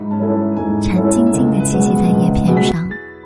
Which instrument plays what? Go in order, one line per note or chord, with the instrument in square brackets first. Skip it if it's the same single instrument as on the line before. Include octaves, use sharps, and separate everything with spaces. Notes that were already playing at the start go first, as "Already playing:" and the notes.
Already playing: [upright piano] G#2
F#3 C#4 E4 A4
G#2
F#3 C#4 E4 A4
C#2
B2 G#3 B3 F#4
C#2
B2 G#3 B3 F#4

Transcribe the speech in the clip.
蝉静静的栖息在叶片上，